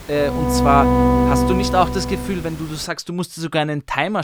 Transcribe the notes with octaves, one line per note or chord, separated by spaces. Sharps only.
C2 B3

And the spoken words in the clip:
Und zwar, hast du nicht auch das Gefühl, wenn du, du sagst, du musst sogar einen Timer